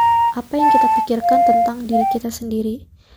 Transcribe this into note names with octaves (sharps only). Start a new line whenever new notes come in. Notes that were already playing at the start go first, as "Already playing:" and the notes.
Already playing: A#5
A5
F5
F5
G5